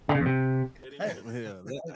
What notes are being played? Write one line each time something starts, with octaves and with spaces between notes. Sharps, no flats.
D3
C#3
E2
C3